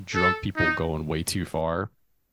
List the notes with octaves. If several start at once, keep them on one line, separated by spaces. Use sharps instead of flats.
A4
D#4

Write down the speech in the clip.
drunk people going way too far.